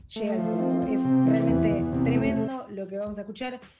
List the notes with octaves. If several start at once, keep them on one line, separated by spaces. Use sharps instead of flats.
A3
F3
C4
C4
C3
E3
E2
E2
C3
A3